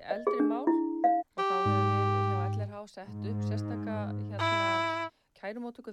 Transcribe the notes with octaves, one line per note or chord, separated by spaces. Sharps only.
D#5
G#4
D4
E4
F5
G4
G#2
G#2
E4